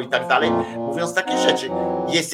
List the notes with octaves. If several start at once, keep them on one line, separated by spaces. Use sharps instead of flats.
F3
F2 A#2 A3 A#3 F4
A#2
F#2 C4 D#4 F#5 A#5
F2 E3 F#3